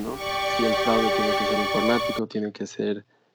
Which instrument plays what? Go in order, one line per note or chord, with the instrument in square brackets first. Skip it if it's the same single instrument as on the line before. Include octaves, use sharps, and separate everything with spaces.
[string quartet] G4 [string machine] D5 C#6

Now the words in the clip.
¿no? Si el fraude tiene que ser informático, tiene que ser